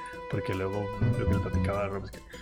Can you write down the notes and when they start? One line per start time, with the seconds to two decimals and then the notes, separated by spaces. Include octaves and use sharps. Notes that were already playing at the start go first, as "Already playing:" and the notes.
Already playing: B4
1.01 G#2 B2 B4
1.27 F#2 A2
1.54 F#2